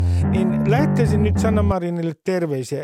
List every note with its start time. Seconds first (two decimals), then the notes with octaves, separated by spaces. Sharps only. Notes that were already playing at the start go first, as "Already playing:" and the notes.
Already playing: F2
0.21 D3 G3
0.36 A3
0.49 D3
0.78 D3 G3
1.07 F2 A3
1.35 F2 G3